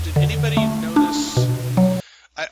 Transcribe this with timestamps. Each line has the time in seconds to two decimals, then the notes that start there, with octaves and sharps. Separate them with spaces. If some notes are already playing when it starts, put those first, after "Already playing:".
Already playing: E2
0.16 D3
0.57 A3
0.96 D4
1.37 B2
1.77 F#3